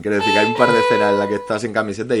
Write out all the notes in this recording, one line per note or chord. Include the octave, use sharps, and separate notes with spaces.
A4
B4